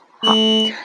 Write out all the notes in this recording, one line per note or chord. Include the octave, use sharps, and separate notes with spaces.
A3 F#7